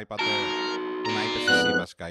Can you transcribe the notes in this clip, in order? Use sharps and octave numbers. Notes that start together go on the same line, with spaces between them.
D#4 F#4 A#4 A5
D5 A#5
F2 G#2 B3 F#6